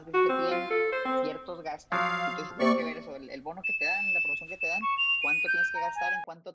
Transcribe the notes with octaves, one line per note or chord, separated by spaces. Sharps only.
F#4
C4
F4
A4
C5
C4
F3 F#3 F5
C3 A#3 D5 C#6
E7
E7
E7
C#6
F7
D#7
G6
A#5
G#5